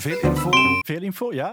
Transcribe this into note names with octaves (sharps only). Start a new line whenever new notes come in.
B4 C7 E7
D2 D3 D#3 B3 C5 D5
B5 E6
C3 C6 D7 E7
F#2